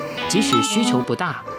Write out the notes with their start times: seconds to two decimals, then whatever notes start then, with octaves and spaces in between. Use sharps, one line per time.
0.17 B3 G#4
0.32 C#4
0.53 A4 E6
0.69 G#3
0.81 B3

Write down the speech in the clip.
即使需求不大，